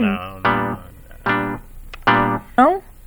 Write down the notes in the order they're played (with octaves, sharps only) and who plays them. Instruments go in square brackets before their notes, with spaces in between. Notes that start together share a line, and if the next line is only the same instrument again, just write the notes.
[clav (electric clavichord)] A#2 G3 B3 D4
A#2 G3 B3 D4
A#2 G3 B3 D4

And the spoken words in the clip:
Não, não, Não? não.